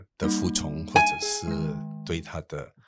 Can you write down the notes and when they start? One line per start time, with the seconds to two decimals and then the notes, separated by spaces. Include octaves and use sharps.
0.22 G3 A#3 D#4
0.96 G#5
1.22 G#4
1.48 D#3 G#3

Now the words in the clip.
的服从，或者是对他的